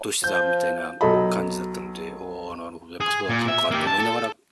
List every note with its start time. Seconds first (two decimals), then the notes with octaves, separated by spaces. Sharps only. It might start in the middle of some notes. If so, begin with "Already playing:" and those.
0.24 F3 G6
1.01 B1 F#3 A4 D#5 A5 B5
3.00 G#4
3.29 A#2
3.48 E5
3.71 A#3 G4
3.87 A5
3.99 A4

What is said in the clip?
としてたみたいな感じだったので、ああ、なるほど、やっぱそうだったのかと思いながら